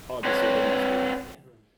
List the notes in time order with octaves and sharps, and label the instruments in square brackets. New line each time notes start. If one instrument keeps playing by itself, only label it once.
[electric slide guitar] C4 D4 B4 C#5